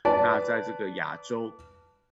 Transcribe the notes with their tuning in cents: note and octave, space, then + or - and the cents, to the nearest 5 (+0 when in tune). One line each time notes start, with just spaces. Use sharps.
B4 +0 D5 -25 A5 +0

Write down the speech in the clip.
那在这个亚洲，